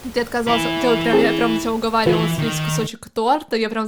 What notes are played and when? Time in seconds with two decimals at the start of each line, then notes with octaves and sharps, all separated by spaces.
0.47 E4 B4
1.13 C4 G#4 A5
2.06 E3 F4 B4
2.38 D#3